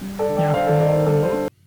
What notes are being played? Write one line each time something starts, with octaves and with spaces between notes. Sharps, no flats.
G3
A4 D5
D3
D5 G5
D3 C5 F5
A4 D5
D3 A4 D5
C5
G3 A4 D5
C5
D4